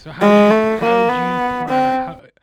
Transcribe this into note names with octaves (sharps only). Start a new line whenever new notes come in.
G#3
A3
A#3
B3
C4